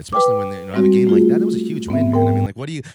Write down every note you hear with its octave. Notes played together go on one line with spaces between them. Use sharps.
B4 G5 D6
G3 G#3 C4 F#4
A3 F4 G#4
G#2 B3 C4 E5
G#2 A#4 G5